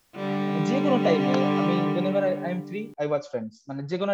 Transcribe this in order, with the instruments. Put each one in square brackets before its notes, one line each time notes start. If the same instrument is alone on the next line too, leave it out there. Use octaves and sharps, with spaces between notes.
[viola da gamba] D3 G3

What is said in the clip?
মানে যে কোনো টাইমে আমি whenever I am free I watch Friends মানে যে কোনো